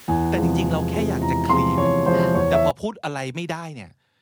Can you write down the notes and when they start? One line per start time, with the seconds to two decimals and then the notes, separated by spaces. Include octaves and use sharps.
0.08 E2 G#5
0.36 C3 F3 G#3
0.64 E2
0.93 C3 F3 G#3
1.21 E2 A#5
1.49 C3 F3 G#3 C6
1.77 E2 C#5
2.06 C3 F3 G#3 C5
2.34 E2 C#5
2.53 E5